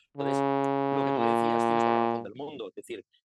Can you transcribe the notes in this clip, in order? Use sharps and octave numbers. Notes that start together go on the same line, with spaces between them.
C#3
A#2